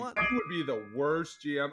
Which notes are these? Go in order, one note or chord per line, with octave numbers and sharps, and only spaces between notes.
D6 D#6 G#6 C7 D7